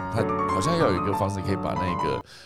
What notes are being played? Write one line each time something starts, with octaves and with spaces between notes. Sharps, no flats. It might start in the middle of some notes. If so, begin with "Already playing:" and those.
Already playing: F#2 A#5
D3 F#3 A3
D6
C#6
F#2 C6
C#6
D3 F#3 A3 D6
D#6
G2 A5
D3 F#3
G2 B5
C6
B5